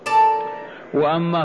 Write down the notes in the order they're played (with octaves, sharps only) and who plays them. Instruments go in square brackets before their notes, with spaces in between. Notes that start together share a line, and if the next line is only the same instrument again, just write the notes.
[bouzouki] A4 A#4 D5 A5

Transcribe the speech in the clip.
وأما